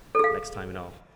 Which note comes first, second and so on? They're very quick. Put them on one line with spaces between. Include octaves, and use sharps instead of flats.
A4 G#4 F5